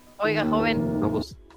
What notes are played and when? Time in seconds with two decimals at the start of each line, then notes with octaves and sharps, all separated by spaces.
0.24 D#3
0.42 D#2
0.60 A#3
0.77 F1
0.95 D#3